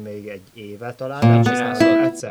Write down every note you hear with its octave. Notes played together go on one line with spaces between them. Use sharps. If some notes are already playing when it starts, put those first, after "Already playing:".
A#2
B3
E4